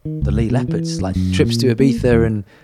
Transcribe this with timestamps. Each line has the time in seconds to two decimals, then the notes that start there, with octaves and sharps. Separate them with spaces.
0.05 D#3
0.22 C#2
0.50 B2
0.68 E3
0.99 F#2
1.16 F#2
1.45 A#2
1.79 A#3
1.98 G#1
2.12 D#2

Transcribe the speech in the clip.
the Leigh Leopards. Like trips to Ibiza, and